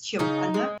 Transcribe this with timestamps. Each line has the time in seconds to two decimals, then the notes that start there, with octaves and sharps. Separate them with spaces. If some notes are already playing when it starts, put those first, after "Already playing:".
0.19 C#3 D#4
0.54 G#3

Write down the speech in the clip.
чем она